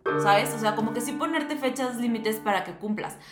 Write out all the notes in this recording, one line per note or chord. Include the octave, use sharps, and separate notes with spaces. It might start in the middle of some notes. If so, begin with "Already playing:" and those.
D3 G4 A4 A#4 D6 G6